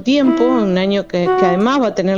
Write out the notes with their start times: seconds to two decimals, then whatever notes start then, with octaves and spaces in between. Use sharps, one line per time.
0.25 E4
1.26 F#4